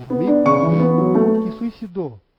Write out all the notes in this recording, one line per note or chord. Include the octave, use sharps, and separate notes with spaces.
B3
D4
C#3 C#6
E3
B3
F#3
A3